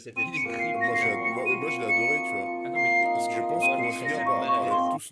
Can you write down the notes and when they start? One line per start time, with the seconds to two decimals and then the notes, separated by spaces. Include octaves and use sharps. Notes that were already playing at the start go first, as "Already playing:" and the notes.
0.16 C4 D#7
0.33 D#7
0.37 C#7
0.45 A#2
0.60 C7
0.74 F#4
0.81 A#6
0.94 C7
1.02 F#3 C#7
1.24 C#7
1.31 C4
1.46 D#7
1.61 A#2
1.67 C#7
1.89 D#4 C#7
2.18 F3
2.47 F3
2.75 A#3 C7
3.05 D#4
3.33 F3
3.62 C4 D#7
3.79 C7
3.84 C#7
3.90 A#2
4.05 A#6
4.19 D#4
4.26 C#6
4.48 F3 C#6
4.70 C6
4.77 C4